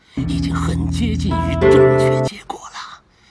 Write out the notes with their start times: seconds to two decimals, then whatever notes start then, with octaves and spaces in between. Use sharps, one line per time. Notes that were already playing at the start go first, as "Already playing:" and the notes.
0.17 B1 E2 C#4
1.31 E4
1.61 C3 A3 D4